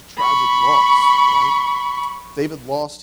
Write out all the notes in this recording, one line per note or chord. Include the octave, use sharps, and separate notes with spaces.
B5 C#6